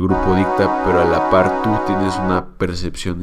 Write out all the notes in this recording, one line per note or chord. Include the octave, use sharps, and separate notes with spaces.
C#4 D#4 F#4 B4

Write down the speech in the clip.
grupo dicta, pero a la par tú tienes una percepción